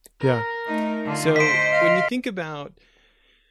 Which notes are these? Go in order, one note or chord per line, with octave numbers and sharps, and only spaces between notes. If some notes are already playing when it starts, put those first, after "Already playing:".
A#4
A3 D#4
D3 F4
C5 D#5 B6 D7
F5